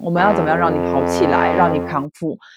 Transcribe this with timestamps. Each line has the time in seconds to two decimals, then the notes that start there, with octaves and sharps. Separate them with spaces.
0.16 E2
0.47 F2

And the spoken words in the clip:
我们要怎么样让你好起来，让你康复？